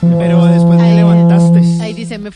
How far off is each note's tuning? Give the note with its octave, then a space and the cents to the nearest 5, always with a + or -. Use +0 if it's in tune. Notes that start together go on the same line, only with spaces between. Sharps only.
F3 -45